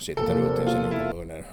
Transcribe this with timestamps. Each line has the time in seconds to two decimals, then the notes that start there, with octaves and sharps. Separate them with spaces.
0.17 E2 C3 F3 A#3 A4
0.67 F4
0.91 E4